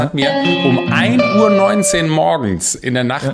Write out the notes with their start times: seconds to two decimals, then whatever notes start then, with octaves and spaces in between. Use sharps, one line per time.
0.22 C#4
0.45 F3
0.88 A#2
1.19 D5